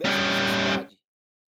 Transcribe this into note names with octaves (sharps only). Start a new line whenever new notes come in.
G3 C#4